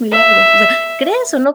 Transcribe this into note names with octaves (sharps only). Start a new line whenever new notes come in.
E5